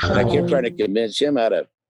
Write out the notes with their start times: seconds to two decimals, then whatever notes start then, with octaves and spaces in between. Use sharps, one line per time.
0.03 F2
0.10 G3
0.16 B2
0.23 A#2
0.30 F3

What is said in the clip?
and I kept trying to convince him how to